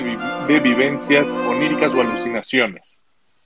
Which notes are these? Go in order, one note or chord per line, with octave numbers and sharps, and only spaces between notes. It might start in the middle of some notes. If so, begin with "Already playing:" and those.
Already playing: F3 B3 D4
F5
D5
F3 B3 D4 B4
C5
F4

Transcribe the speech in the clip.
vi- de vivencias oníricas o alucinaciones.